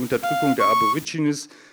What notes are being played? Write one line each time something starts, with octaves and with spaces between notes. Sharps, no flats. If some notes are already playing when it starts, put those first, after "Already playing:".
F5
C#6